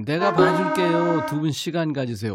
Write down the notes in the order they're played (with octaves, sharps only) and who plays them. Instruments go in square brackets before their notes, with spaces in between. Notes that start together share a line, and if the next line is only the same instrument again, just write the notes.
[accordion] A3 F4
[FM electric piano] C#4 [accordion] D#4 [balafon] F#4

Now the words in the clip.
내가 봐줄게요. 두 분 시간 가지세요.